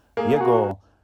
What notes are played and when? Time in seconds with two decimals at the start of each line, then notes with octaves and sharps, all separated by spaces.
0.17 A#3 G#4
0.35 G#4
0.41 F#4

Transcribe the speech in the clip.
Jego